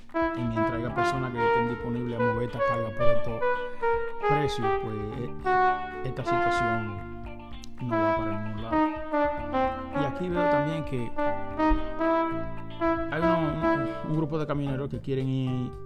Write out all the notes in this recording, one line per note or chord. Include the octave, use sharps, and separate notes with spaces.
E4
E4
F4
A#4
B4
C#5
D5
B4
A#4
G#4
G4
F#4
F4
E4
D#4
D4
C4
C#4
D4
D4
D#4
E4
E4
E4
E4